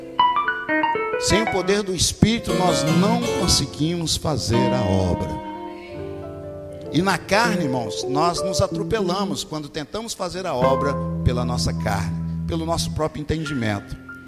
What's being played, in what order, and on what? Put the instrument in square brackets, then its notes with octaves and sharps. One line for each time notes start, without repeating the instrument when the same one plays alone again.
[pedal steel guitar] B5
D6
F#6
D#4
A#5
A4
B4
E4
F#5
F#3
[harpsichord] E2 A#3 F4 C#5
C#4 D#4 D5
A#1 C3 B3 C5 F5
C#4 D4 A4
E4 F#4
[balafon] G3 E4 [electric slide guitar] D#4
[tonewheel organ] F3
A4
F#4
D5
E3
G3
[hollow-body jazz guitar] E2 C5